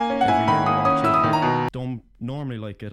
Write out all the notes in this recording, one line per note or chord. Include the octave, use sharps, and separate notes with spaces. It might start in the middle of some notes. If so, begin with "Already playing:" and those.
Already playing: A#3 G#5
C#4
F#5
E4 G#5
D#3 B5
A#3 D#6
C#4 D#6
E4 E6
D#6
D#3
A#5
B2